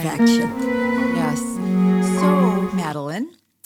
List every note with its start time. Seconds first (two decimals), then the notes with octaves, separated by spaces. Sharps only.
0.19 A#3 A#4
0.54 C4 B4
0.98 C#6
1.57 F#3 G#4
2.17 C6 C#6